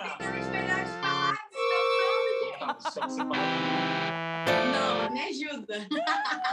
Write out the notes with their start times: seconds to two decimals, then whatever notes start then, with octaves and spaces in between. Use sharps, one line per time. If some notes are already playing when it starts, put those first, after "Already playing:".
0.20 C2 F3 A4
1.03 C#3 C6 D6
1.56 A#4 C5 C#6 D6 E6
3.05 C4 D#4
3.34 C#2 E3 G4
4.47 G2 F3 A3 D4 C5 D5 E5
4.97 G4 A5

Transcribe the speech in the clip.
Ele tá pegando as melhores palavras e tá usando, gente. Tá, deixa você falar primeiro. Não, me ajuda.